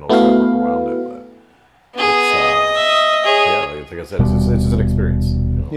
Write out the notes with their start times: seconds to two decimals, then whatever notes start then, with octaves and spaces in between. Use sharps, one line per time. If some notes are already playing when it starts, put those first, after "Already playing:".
0.10 A3 B3 E4 F#4 B4 F5
1.95 B3 G#4
2.32 D#5 D#6
2.75 E5
3.24 G#4 C#5
4.19 D#1 B2 G3